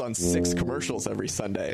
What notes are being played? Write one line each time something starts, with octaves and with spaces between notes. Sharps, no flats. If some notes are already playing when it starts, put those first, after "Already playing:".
F2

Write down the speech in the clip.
on six commercials every Sunday,